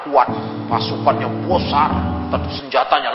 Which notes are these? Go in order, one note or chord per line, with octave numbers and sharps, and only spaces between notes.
A2 E3 A3 D4
A2 E3 A3 D4
A2 E3 A3 D4
E2 D3 G3
E2 D3 G3
E2 D3 G3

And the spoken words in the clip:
kuat. Pasukannya besar. Senjatanya